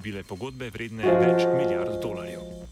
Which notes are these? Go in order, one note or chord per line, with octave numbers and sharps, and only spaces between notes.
F3 G#3 F#4